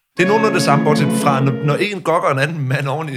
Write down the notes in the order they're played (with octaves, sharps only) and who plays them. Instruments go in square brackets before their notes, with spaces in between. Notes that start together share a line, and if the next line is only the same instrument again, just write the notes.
[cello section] C#3 F3 A3 [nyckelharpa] C#5
[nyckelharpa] C#5
B4
A#4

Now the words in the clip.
Det er nogenlunde det samme, bortset fra, når, når en gokker en anden mand oven